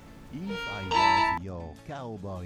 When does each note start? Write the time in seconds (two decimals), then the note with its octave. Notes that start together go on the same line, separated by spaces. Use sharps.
0.48 A#4
0.92 E4 A5 A#5